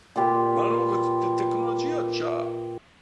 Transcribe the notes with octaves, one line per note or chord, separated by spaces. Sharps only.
A#2 F4 G4 B4